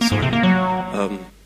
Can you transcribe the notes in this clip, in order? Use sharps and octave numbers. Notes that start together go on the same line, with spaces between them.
A#3
G#2
C3
A#3
F#3